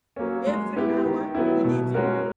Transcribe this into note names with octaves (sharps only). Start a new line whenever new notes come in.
F#3 A#3 C#4
G#3
B3 E4 G4
D#3
F#3 B3 E4
B2
G#3 C#4 F#4 A#4